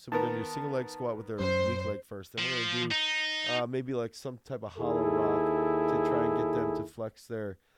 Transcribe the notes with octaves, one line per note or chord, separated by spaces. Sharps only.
D#3 B3 A#4 A5
F#2 C5
F3
D#4
D#2 E4 G#4 A4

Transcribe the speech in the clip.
So we're going to do single leg squat with their weak leg first. Then we're going to do uh, maybe like some type of hollow rock to try and get them to flex their